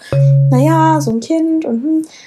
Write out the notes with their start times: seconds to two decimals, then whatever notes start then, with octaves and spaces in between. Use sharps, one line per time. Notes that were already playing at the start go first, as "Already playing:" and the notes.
0.13 C#3